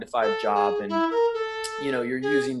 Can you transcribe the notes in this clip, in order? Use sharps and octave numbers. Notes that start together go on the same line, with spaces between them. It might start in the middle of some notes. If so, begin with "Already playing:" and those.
A4
G#4
E4
A#4
A4
G#4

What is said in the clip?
to 5 job and you know you're using